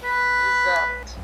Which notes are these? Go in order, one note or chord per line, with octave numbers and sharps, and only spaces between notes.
B4